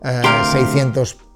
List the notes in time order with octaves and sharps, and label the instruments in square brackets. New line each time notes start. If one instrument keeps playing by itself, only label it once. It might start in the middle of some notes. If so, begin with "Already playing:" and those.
[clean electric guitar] D2 C3 C6 [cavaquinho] G4 A#4 F5